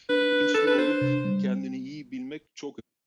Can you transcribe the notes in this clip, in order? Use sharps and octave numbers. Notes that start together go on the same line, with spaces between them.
D4 B4
D4
D4 A4
B4
D4 C5
C3
G3